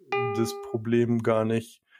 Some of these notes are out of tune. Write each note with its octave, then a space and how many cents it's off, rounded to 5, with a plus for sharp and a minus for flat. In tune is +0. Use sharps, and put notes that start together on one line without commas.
G4 +40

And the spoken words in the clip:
das Problem gar nicht